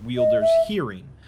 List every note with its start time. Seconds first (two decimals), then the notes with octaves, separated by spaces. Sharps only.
0.18 D#5
0.41 E5